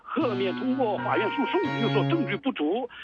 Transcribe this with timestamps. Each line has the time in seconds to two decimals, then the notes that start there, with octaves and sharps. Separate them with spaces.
0.21 B2
0.98 C4 A#4
1.65 C#3 C#5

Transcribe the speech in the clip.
后面通过法院诉讼，又说证据不足。